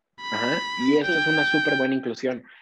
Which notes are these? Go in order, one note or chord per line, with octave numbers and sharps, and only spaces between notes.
B5
G5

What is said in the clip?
Ajá. Y esto es una súper buena inclusión.